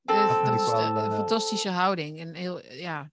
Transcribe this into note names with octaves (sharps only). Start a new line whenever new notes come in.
C4 A4